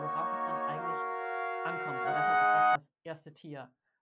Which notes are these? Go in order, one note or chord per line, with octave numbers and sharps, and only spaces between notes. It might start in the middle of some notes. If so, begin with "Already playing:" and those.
Already playing: A#3 D#4 F#4 C#5
F#4 A#4 C#5 F5
G#3 D#4 G#4 D#5 F#5